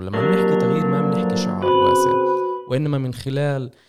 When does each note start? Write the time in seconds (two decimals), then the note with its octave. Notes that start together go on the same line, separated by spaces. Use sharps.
0.13 F2 F#3 A#3 D4 G4 A#4
0.73 G2 D3 F3
1.62 C#3 C4 F#4 B4 C5